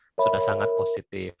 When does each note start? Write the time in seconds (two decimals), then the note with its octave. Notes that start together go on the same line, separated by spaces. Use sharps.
0.18 A#4 C#5 E5 B5
0.52 A#4